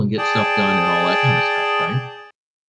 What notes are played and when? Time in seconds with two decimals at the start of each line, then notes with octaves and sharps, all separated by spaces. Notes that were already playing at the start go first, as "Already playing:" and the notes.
0.18 G#4 D5 G5 A5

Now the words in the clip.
and get stuff done and all that kind of stuff, right?